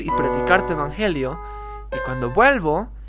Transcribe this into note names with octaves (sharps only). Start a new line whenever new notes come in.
B2 B3 D4 B5
G#4
C5 A5